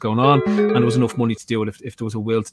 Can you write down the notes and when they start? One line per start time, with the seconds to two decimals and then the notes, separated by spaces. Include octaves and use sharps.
0.23 A4
0.35 F#4
0.46 G#3
0.58 G#4
0.69 A4